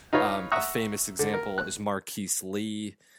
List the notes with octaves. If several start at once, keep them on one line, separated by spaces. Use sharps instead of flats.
D#4 F4 B4 C#5
E5 F#5 A#5 C#6 D#6
D3
A#4
F#6